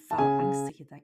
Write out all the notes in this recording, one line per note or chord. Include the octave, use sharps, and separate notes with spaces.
A5
C#3 G#5
C#3